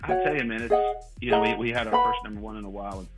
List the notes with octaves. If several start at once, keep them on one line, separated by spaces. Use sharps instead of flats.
F#4 C#5 F#5
G#4 D#5 F#5
G#4 D#5 F#5 A#5
B4 F#5 B5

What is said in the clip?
I tell you, man, it's you know we, we had our first number one in a while.